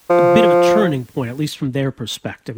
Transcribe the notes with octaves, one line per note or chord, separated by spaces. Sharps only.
F3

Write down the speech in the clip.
a bit of a turning point, at least from their perspective.